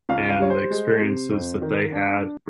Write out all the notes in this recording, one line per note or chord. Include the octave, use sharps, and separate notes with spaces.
C#2 F5
F5
G3 C#5
C5
G#3
C3
F2
D#3
D4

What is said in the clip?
and the experiences that they had,